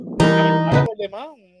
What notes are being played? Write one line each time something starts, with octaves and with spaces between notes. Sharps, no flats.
E3 G3 D#4 A#4
E2 C#3 E4 B4